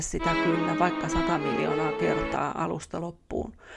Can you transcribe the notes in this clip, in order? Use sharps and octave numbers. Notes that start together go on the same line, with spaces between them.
E3 G#3 C#4 E4
D#4
E3 C4
E4
D#3 A3 C#4 G#4
A4
E3 A3 C#4 A4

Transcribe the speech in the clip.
sitä kyllä vaikka sata miljoonaa kertaa alusta loppuun.